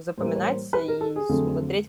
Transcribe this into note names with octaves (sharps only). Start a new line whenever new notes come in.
A2 E3 G3 A#3 C5
C#5
C5
B4
A#4
A4
G#4
F2 D3 F#3 A3 C4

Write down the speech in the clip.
запоминать и смотреть,